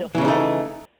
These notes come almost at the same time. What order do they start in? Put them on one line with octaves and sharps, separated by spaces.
E3 C#3 C#4 D#4 A3